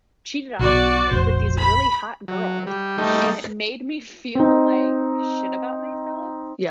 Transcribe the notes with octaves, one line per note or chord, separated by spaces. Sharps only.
B1 B2 F#4 D5
F1 A#1 C5
B5
F#3
G3
G3 A3 D#4
C4 D#4